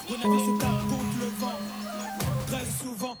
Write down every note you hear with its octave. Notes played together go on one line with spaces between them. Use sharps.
G#3 B5